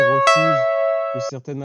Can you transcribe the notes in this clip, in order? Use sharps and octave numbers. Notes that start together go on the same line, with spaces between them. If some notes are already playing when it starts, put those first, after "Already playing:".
Already playing: C#5
E5